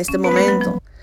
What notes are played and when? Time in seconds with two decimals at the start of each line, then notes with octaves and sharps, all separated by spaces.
0.08 C#4
0.24 B3 B4
0.31 G#3
0.36 A#3
0.48 F#3
0.61 F3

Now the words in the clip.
este momento,